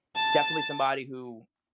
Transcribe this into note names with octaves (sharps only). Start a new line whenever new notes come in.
A5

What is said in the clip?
definitely somebody who